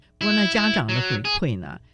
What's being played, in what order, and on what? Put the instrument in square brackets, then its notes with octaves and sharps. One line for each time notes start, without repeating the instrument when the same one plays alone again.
[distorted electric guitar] E4
E4
F#3
G#4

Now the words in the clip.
不过呢，家长的回馈呢？